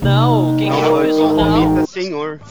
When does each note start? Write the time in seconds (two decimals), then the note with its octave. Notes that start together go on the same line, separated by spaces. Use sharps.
0.02 C3 A#3 D#4
0.62 D#3 G3
1.20 G#2
1.39 A1 E3
1.58 F#4 A#4 G5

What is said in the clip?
Não, quem Não, criou o foi visual John não. Romita Senhor.